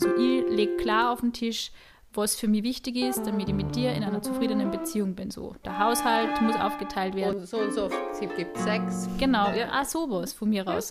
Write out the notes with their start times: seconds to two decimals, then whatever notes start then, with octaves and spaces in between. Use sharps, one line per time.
0.02 F4 G4 C5
3.02 G4
3.17 A3
3.47 D2
3.70 D3
4.07 G#3
4.25 C4
4.65 E4
5.66 D4 G#5
7.56 C4 D4 A4
7.91 D#4 F4 G#4 C#5 G5 D6
8.30 A4
8.55 A#2 F#3
9.44 A#4 E5 A5 F6